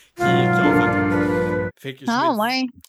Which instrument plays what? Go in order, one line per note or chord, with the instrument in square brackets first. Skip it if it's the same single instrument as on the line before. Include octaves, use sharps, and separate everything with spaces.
[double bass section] G#2 B2 F#3 [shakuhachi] F4
[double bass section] A#1 G2 F3 [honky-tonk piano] D4 A4 A#4
[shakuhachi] B4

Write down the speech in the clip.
qui qui ont voté fait que je Ah, ouais.